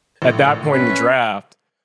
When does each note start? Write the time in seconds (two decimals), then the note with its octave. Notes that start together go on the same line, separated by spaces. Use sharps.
0.22 A#1 A2
0.72 C#4 B4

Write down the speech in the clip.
at that point in the draft.